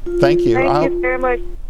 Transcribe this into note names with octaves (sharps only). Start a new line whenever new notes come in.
F4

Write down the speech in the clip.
Thank you. Thank I you hope- very much.